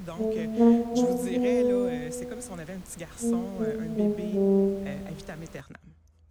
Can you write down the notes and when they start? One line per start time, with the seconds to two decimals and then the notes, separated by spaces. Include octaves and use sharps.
0.19 A3
0.58 A#3
0.95 B3
1.33 B3
3.21 A#3
3.58 A3
3.96 G#3
4.34 G3